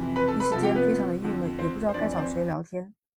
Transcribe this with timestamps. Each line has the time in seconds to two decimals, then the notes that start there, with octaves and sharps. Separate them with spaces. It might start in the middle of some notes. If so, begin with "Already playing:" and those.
Already playing: F2 C3 E3
0.16 B4 B5
0.28 A4 A5
0.40 B4 B5
0.52 C2 C3 F3 A4 A5
0.63 G4 G5
0.75 B3 B4
1.22 F2 D3 F3
1.59 C4 C5
1.89 C5
1.94 F2 E3 D4 D5
2.12 D5
2.17 C4 C5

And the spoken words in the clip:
一时间非常的郁闷，也不知道该找谁聊天。